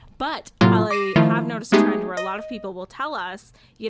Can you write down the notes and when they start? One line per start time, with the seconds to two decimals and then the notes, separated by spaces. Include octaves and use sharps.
0.61 A2 C3 F#3 A#3 F4
0.91 D6 A#6 C7 D#7 E7
1.16 D#3 F3 A3 E4 F4
1.72 G#3 A3 B3 D#4 G4 G#4
2.17 D#5